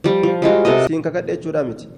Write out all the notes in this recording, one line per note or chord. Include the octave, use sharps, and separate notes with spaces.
F3 G3
F3
G3 G#3 F4 F#4
C3 A4 A#4 D#5